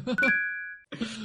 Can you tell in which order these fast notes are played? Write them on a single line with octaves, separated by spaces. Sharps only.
F#6 D7 G#6